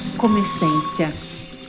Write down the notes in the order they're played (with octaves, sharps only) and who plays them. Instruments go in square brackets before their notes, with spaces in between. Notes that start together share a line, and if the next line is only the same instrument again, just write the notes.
[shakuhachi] C#6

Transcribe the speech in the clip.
como essência.